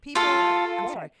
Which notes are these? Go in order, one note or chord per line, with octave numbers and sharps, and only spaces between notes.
F4 A4